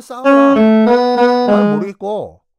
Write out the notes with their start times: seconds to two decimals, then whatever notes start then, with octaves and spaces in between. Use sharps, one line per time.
0.25 C#4
0.55 A3
0.86 B3
1.17 B3
1.48 G#3